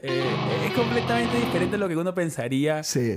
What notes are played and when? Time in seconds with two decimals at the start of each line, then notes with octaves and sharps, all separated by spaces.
0.09 F4
0.21 G4
0.25 C3 D#3 G#3 F#4
0.50 G4
0.70 F#4
0.75 F2 C3 F3 G4
0.91 F#4
1.08 F4
1.24 F2 C3 F3 A3 B3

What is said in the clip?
Eh, es completamente diferente a lo que uno pensaría Sí.